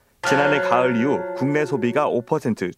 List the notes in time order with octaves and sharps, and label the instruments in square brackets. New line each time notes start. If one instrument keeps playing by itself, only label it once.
[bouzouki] F3 F#3 [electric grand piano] A5 F6 F#6